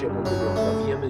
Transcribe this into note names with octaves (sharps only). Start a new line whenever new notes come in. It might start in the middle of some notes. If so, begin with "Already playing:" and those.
Already playing: G1 F#2 C#3
G3
G1 F#3
F#2
C#3 A3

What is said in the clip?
jak on wygląda, wiemy